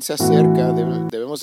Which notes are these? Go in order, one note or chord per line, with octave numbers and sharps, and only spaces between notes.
A2 E3 F#4